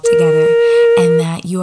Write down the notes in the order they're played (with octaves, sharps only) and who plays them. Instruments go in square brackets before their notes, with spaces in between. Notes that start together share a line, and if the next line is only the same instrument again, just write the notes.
[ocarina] A#4